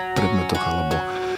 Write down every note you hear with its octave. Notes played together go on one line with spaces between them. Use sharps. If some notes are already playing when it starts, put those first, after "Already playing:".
Already playing: F#3
C#4
F#4
F#3